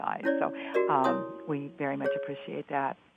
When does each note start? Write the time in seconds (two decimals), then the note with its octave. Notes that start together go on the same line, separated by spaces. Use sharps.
0.24 C#4 E4 C#5 D5
0.74 F#4 G4 A#4 D5 D#5
1.04 E4 C#5 G#5 C6 D#6
2.04 G#4 C#5